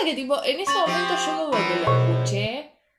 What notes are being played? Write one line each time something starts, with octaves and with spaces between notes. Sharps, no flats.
C#4 C#6 A6 F#7
F3 C4 G4
F#2 E3 F3 B5
B2 G#4 C5 D#5 C#6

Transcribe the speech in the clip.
que tipo, en ese momento yo como que lo escuché